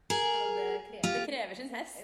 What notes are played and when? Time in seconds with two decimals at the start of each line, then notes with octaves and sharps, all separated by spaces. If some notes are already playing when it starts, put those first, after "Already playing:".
0.10 G#4 A#4
1.03 F4 G4